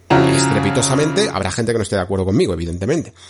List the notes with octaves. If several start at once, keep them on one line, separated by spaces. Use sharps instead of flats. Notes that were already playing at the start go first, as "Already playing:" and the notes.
F2 C#3 C#4 E4 F#4 A#5